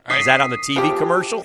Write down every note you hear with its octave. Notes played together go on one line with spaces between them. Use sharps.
D#6 B6 C7
F3 G4